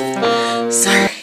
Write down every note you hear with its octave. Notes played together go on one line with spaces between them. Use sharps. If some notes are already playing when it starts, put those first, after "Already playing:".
Already playing: C3
G3
A#2 A#3
A#2
A#2 G3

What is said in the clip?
Sorry.